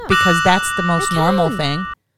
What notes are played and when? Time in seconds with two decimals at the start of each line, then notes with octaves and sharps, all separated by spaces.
0.10 D6 E6 F#6 A#6 E7 F#7